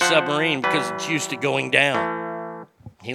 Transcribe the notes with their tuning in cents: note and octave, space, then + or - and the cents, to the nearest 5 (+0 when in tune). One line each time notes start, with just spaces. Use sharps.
F3 +10 C5 +0 F#5 +5
E3 +0 G3 -45 B4 +0
E3 +40 A3 +35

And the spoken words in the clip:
submarine because it's used to going down. He